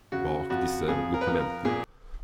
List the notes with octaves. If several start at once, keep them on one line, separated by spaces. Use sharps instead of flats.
C#3 F#4
F2 F#4
F2 G#4
A#4
B4
F2 A#4
A#4
A#2 G#4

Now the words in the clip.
bak disse dokumentene.